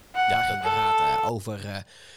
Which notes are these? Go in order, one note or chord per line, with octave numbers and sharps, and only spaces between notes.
F#5
A4